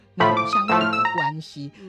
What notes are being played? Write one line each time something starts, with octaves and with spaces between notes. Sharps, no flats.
A2 F3 A3 B5
D6
D#6
A2 F3 A3 E6
F6
E6
A#5
A#5